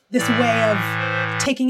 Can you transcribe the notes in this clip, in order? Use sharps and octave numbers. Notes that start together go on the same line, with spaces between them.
A2 E3 D5
C5